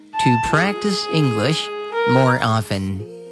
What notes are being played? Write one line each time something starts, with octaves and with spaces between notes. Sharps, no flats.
A5
G#4
A#4